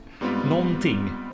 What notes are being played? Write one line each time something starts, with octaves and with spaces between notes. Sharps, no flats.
G#2 G3 B3 C4 F4